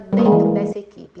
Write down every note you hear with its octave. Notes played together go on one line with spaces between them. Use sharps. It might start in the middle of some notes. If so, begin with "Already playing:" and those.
G3
A#3
G#3
E3